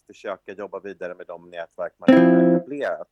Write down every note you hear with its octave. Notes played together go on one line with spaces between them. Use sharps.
F3 C4 E4